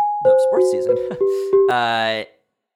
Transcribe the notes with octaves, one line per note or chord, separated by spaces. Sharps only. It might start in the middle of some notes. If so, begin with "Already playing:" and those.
Already playing: G#5
C5
F#4
B4
G4
G4